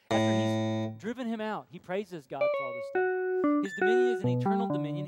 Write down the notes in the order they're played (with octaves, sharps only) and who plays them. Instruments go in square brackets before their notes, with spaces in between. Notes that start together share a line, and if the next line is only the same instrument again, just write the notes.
[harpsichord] A2
[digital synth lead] D5
C#5
F#4
D4
A6
F#4
B2
G3
D3